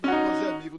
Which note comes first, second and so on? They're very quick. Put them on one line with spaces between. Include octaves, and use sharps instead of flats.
C#4 F#4 D#4